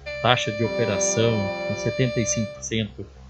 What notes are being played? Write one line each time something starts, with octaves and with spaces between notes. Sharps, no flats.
D5
F2 G3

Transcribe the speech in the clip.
taxa de operação, com 75%